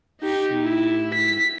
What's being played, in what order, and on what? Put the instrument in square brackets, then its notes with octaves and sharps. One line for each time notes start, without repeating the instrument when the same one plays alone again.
[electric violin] D#4 G4
E4
B6